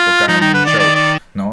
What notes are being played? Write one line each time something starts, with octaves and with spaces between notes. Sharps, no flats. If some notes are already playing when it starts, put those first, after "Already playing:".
Already playing: F4
F3 D#4
D#3 D#4
D3 B4
D#3 D5
D5
D5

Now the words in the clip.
tocar en un show, ¿no?